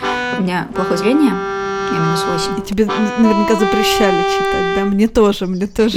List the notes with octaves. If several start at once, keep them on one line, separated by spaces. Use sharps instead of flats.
D3 G3 B3
G3
G3
D3 G3 B3
E4
G4